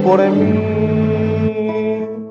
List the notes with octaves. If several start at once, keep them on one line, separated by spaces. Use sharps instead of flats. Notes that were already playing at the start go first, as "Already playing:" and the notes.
Already playing: D#3 G3 D4 A4
G2 D#3 A3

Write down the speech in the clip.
por mí.